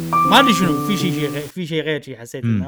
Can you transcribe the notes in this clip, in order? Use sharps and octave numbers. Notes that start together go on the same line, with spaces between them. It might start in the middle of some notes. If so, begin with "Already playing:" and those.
Already playing: E2
D6
C4
D6
D3
D3